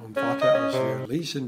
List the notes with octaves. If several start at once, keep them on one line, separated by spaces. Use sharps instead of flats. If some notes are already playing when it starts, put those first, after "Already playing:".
C#4
D#5
C#4
C3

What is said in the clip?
Und Vater, als wir lesen